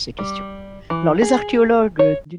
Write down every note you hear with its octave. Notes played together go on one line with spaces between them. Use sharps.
G3
E3
G#4
C#5